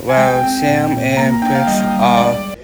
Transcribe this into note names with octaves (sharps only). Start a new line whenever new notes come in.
G#5
G#3 G5
C4
A#2
A#2
A#3 A#5
D4 G5
F5
G3 D#5
G3
G#3 D5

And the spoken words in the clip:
while Sam and Chris are